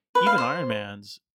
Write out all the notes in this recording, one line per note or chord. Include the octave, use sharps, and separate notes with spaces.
B4
F5
C5